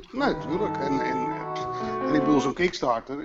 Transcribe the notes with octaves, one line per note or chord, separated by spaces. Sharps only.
D#3 B4
G2 B4
A4
D#3
F#3
D#3
D#3
E4
D#4 F#4
B2
A3
C4 F#4
A3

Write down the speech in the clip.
tu- nee, tuurlijk. En, en, en ik bedoel, zo'n Kickstarter.